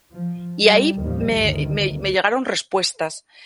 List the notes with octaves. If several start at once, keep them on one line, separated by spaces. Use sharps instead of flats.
F3
G3
D#2 A2 D#3 F3 G3
G1 D2 G2 D#3